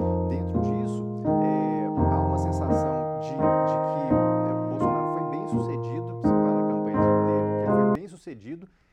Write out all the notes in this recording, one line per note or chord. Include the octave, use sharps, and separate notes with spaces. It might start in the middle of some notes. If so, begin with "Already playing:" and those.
Already playing: F2 F3 A#3 D#4
A#2 G#3 F4
D#3 G#3 D#4
F2 C3 D#3 A#3
D#3 A#3 D#4
D#3 C4 D#4
A#2 F3 C4 D#4
D#3 A#3 F4
A#2 A#3 F4
D#3 G#3 C4 D#4
G#2 D#3 C4
C3 G#3 F4